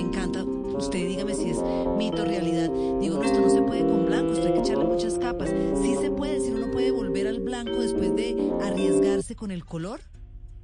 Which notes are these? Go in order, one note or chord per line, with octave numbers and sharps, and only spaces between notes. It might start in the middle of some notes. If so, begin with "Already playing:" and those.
Already playing: A#2 G3 C4 E4 G4
C3
C3
C#3
A#2
C3 C4 G4 C#5
C#3
C#3
G#2
A#2
F2
F2
E3 E4 A#4 F5
F3
E3
C3
E3
C#3
C3 G#3 C#4 G4 A#4 F5
F3
E3
F4 C5 F5
A#2
C3
C#3
E3
F3
C#3
E3 G3 C#4 G4 C#5
C#3
C#3
C3
C#4 G4 A#4
A#3 E4 G4 C#5
G#2
G2
F2
G2 C#4 G4 C5 E5